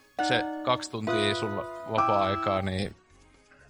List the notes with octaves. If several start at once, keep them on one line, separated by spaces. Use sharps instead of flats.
D#4 D5 F#5
F4 B4 E5 D#6 F#6
E4 G5 D6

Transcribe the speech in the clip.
se kaksi tuntia sulla vapaa-aikaa, niin